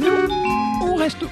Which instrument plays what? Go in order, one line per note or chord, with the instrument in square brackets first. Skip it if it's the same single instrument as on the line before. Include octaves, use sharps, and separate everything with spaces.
[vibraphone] D4 G4 [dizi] F#4
[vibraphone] F#4 [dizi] G#5
[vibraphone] A3 C4 C6
G#4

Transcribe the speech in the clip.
nous, on reste